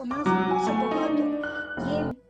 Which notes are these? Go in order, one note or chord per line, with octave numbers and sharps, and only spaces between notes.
D6
F#3
G#5
A3
D#4
D4
F#6
F1